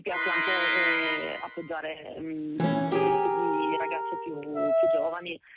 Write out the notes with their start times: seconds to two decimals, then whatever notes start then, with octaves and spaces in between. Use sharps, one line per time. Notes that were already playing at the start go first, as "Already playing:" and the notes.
0.12 E4 A#4 B4 D#5 B5 C6
2.60 E3 C#4
2.92 G4 G#4 A#4
4.56 E5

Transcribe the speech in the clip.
piace anche eh, appoggiare mh, i gruppi di ragazze più, più giovani